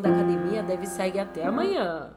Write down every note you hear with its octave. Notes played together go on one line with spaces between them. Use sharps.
F2 F3
C#4
A#3